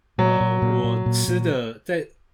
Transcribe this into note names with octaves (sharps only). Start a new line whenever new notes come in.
A#2 F#3
A#2
A#2
A#2
A#2
A#2